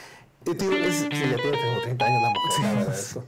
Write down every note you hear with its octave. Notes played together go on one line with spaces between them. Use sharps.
D4
D3
B4
A#4
G#5
B5
G#3